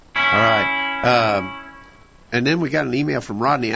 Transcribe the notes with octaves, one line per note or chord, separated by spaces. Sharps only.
C#4 E4